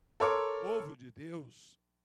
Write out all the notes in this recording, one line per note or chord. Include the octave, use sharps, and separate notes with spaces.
A4 A#4 C#5 C6 D6